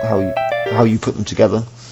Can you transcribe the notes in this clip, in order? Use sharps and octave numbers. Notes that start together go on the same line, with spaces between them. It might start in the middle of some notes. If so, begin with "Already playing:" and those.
Already playing: C#5 E5
E5 G5
D5 F5
G4 A#4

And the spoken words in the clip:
How you how you put them together?